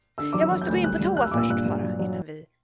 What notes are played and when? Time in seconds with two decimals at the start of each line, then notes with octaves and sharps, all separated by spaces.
0.18 D3 E6
0.33 F#3 D6
0.40 E6
0.51 F#3
0.61 G6
0.68 D2
0.83 G3 F#6
1.01 G3
1.16 G3 F#6
1.25 E6
1.31 A#2 D6
1.39 E6
1.49 G2 F#6
1.66 G2
1.83 F#3
1.99 F#3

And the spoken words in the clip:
jag måste gå in på toa först bara innan vi